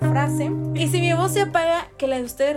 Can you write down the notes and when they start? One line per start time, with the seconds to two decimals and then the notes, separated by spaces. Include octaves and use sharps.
0.02 C3 D#4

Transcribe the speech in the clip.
frase. Y si mi voz se apaga, que la de ustedes